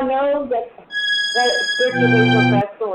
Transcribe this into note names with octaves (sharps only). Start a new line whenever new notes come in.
G#6
B2 F3 G5